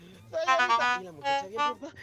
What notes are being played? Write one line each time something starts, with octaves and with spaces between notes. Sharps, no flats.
C4
B3
A#3
B3
C#4
D4